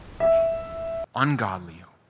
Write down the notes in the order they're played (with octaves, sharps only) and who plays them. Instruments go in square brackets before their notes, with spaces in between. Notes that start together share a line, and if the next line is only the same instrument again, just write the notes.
[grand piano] E5